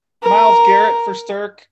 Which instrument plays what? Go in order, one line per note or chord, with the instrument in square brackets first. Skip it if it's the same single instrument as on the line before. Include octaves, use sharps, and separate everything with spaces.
[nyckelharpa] A#4